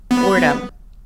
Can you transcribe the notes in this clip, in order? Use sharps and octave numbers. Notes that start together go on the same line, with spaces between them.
B3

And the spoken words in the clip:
boredom.